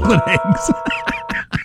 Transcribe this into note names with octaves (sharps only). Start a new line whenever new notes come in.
A#4 B4 C#5 E5